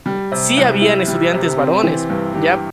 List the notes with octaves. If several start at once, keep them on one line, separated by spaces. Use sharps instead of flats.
G3
C3
C2
E4
G3
C3
C4
E3
G2
G4